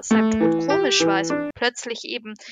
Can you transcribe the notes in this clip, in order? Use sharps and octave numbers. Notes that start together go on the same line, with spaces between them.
A3
E3
G4
E3
D4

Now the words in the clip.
seinem Tod komisch war? Also plötzlich eben